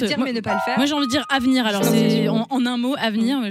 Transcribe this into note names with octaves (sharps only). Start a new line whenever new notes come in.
E5 F#5 G5 A#5 B5 F6
D#6
E3 A3 C4 G#4 A#4 D5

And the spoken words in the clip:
le dire, moi- mais ne pas le faire. Moi, j'ai envie de dire avenir. Alors, c'est en, en un mot avenir.